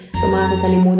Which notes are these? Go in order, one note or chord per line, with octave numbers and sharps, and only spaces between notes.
F2 A#5